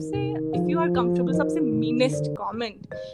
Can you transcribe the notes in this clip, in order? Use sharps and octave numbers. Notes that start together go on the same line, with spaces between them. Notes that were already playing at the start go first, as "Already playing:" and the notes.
Already playing: D#3
F3
D#3
D3